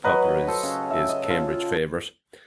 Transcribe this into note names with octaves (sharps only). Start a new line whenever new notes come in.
F#3 B4 D#5
A4 C5
C#3
E5
D#5
F4